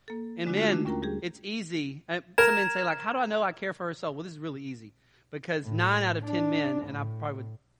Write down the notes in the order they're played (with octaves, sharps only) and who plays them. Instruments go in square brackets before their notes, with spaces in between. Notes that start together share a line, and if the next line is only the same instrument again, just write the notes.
[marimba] A#3 A4
D3 G#3 D4 F4 F#4
G#3 F4 F#4 F6
A3 D4 E4 F#4
D#2 C#4 F4 A#4 G5 A#5
G3 G4 G#4
[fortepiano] A#4 A#5 [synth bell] G#6 E7
[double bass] A2
D4
A2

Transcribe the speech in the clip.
And men, it's easy. Uh, some men say, like, how do I know I care for her soul? Well, this is really easy because nine out of 10 men, and I probably would